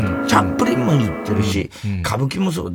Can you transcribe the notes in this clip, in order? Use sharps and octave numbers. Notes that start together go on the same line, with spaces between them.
A2 G#3 B3 C#4
A2 G#3 B3 E4
D#3 A3